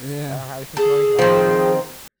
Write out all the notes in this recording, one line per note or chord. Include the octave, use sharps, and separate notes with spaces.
G#4 A4
D#3 F3 C4